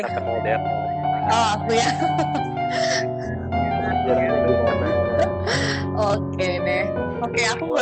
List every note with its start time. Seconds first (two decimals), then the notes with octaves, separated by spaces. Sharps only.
0.08 F#2 F5
0.20 E5
0.27 F5
0.37 D3
0.46 F#5
0.65 D3 F5
0.85 F5
0.95 D3
1.04 F#5
1.23 F#2 G#5
1.41 G5
1.52 D3
1.61 F5
1.73 F#5
1.80 D3 G5
2.00 F#5
2.09 D3
2.19 F#5
2.37 B2 G5
2.57 F5
2.66 B2
2.76 E5
2.94 B2
3.24 F1
3.52 E2 F5
3.71 G5
3.81 E2
3.91 F#5
4.09 B2 E5
4.29 D5
4.38 F1
4.48 D5
4.66 F#2 C#5
4.86 D5
4.95 F3
5.05 D5
5.24 F#2
5.53 C#3
5.81 F#2
6.10 C#3
6.39 F3 C#5
6.58 D5
6.67 F#2
6.77 D#5
6.96 E2 B4
7.15 A#4
7.25 B2
7.34 A#4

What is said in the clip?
Kita kenal daerah Oh, aku ya. Sejarahnya gimana kan? Oke, nih. Oke, aku wow.